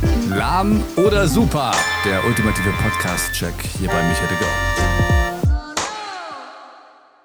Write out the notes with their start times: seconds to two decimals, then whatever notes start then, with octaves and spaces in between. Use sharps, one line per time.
0.03 E4
0.15 A#3
0.32 F5
0.51 A#5
0.63 E4
0.97 D5
1.15 D3
1.30 C4
1.78 F2 G5 C6 A6
3.88 G4 D5 F5 A#5
4.77 F3 F4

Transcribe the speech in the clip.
Lahm oder Super, der ultimative Podcast-Check hier bei Michael de Go.